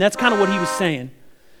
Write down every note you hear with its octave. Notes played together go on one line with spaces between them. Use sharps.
C4 D#4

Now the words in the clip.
That's kind of what he was saying.